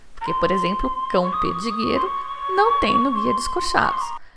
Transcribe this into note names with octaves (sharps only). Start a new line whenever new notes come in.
A#5
C6
C#6
D#6
C#6
D#6
C#6
C6
C#6
C6
D#6
C#6
C6
A#5